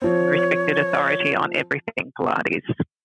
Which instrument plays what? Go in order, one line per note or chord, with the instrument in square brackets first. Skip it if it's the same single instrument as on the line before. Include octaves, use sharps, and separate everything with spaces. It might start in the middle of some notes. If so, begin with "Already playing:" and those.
[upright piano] F3 C4 [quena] C#5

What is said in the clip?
and respected authority on everything Pilates.